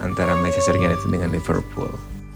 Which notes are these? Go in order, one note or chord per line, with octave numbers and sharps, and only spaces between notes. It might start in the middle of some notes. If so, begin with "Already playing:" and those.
D6
C#5 C#6
C#6
D6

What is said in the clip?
antara Manchester United dengan Liverpool.